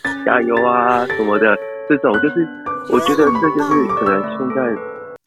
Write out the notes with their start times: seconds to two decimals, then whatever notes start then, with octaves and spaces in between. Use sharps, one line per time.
0.04 C#4 A6
0.31 G4
0.57 G4 A6
0.83 G4
1.09 A4 A6
1.36 C#5
1.62 A4
1.88 C#5
2.14 B3 F#6
2.40 D4
2.66 B4 D6
2.93 B4 D6
3.06 C#6
3.19 G4 D6
3.27 C#6
3.35 B5
3.44 G4 C#6
3.71 A4 C#6
3.89 D6
3.97 D5
4.06 E6
4.24 A3
4.50 A4
4.77 B4